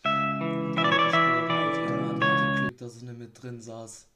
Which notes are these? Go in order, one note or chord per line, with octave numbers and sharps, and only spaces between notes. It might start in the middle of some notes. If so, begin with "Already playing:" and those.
C#2 E5
E3
E3 E5
D5
C#5
D5
E3 E5
E3 D5
C#2
C#2 C#5